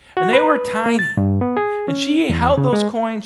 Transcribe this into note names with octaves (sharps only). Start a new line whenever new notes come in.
F#4
B4
A#3
A6
G2
B3
G#4
C#4
E2
C#3
G#3